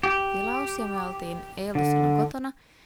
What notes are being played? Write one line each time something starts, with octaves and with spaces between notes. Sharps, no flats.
G4
D3